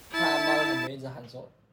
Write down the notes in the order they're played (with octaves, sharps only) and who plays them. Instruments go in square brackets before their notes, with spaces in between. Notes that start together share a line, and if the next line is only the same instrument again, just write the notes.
[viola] E4 A5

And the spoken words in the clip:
他阿妈在旁边一直喊说，